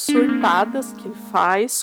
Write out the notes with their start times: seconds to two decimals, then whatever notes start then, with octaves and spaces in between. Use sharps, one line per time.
0.09 D4
0.16 C4
0.29 A#3
0.41 G#3